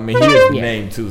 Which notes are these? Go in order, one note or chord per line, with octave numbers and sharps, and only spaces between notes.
B4
D#4
D5
C5